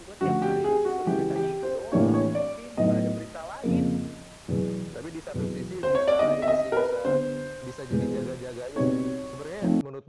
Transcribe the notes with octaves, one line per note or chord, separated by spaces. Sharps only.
G2 D3 F3 A3 C#4 F#4
G4
G#4
F#4
C#3 E3 G#3 G4
G4
C5
A2 E3 G3 A#3 D4 C#5
C#5
D5
A2 F#3 B3 D#4 D#5
F2 C#3 F3 A#3
E2 B2 F#3
E2 B2 F#3
C5
C#5
D5
D3 G3 B3 D#4 D#5
E5
D#5
A#4
B4
D3 G3 B3 D4 C5
E2 B2 G#3 B3
B2 G3 C4 D#4 C#5
F3 A3 C4 D#4